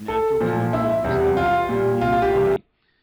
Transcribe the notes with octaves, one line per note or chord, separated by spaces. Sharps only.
A4
A#2 F3
E4
E2 C3 G3
F4
A#2 G3
F4
F4
G4
C3 E3 G3